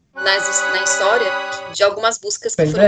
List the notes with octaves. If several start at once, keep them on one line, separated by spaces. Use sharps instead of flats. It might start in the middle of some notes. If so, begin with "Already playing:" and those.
G3 C#4 C#5 B5 D#6 F#6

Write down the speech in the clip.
nas, na história de algumas buscas que Pois foram é.